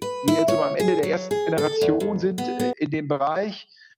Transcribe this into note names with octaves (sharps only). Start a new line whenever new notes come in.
B4
E4
C#5
G#4
F#3
G#4
A4
E2
F2
B3
B3